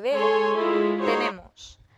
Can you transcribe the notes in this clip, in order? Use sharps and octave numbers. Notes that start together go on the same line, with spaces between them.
G#3 A4 C#5 G#5 C6
G#3 E4 F4
D#4 F#4 C5 C#5